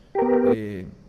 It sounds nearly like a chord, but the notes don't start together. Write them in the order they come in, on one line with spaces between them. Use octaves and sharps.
G4 A#4 B3